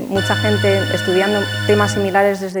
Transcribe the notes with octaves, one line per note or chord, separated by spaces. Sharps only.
G#2 F#6 A6